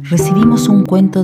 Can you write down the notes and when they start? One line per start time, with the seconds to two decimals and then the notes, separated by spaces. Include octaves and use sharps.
0.19 D#3 G4
0.39 B3
0.59 B3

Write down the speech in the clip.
recibimos un cuento